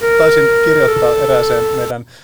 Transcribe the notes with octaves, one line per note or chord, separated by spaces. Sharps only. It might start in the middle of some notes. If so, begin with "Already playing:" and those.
Already playing: A#4
A4